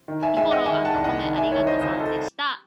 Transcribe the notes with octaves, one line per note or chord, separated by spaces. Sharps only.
D#3
E5 G#5
G#3 E5 G#5
D#5 F#5
D#3 E5 G#5
F#5 A5
C2
D#5 F#5
D#3
E5 G#5
D#3 C#5 E5
C5 D#5
C#2 C5 D#5
A4